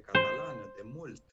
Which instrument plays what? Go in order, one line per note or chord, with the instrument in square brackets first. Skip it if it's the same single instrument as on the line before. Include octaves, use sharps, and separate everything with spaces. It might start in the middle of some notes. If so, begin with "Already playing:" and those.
[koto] C5